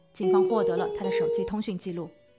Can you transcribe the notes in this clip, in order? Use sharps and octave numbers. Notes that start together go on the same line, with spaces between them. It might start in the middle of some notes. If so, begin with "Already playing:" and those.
F#4
A#4
G#4
A#4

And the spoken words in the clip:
警方获得了他的手机通讯记录，